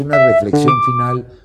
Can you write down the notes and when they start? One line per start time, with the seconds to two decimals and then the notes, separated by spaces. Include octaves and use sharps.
0.13 E5
0.53 D3
0.68 D6